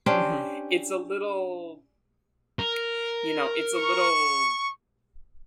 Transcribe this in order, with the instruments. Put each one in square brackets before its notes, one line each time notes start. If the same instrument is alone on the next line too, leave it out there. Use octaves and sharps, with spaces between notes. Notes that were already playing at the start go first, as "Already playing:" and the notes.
[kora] C#4 D4 G4 C5
[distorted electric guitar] A#4
[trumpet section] C#6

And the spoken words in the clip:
hmm It's a little, you know, it's a little.